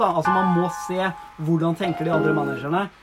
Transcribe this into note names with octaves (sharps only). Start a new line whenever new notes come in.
G#5 A5 C6 D6 F#6
F5
E3 G#3 F6